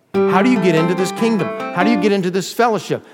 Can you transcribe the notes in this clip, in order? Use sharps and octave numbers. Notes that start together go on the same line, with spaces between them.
G3 G4
E3
A3
C4
G4
E3
A3
C4
D4 F4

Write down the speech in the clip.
How do you get into this kingdom? How do you get into this fellowship?